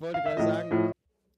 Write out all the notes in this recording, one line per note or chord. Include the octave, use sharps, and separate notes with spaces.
F5
E5
A2 F3 D#5
A2 F3